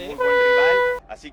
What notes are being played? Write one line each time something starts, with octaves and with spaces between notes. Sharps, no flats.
B4